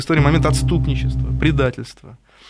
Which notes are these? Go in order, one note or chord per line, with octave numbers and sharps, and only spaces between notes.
B1 C3 D4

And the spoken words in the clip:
истории моменты отступничества, предательства